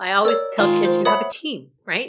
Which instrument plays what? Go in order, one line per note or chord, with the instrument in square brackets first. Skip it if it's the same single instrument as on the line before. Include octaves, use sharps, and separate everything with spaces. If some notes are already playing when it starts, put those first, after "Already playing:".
[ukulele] A#4 D5 [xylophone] C#5 E6
[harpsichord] D#3 G#3 F4
[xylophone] C5
[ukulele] C#5 E5 B5 [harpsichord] F#5 [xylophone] D#6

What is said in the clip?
I always tell kids you have a team, right?